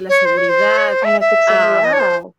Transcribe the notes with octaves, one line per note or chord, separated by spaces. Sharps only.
C#5
C5
C#5
C5
C#5
C5
E5
E5
D#5
C#5
C5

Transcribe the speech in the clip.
la seguridad, a la sexualidad.